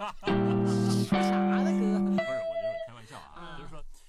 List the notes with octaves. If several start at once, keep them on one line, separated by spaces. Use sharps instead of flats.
A#2 G3 G#3 E4 G4
G3 F4 D5 F#5
E5